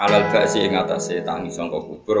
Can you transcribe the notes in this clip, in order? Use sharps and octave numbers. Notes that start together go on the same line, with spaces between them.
E3 F#3 G#3 B4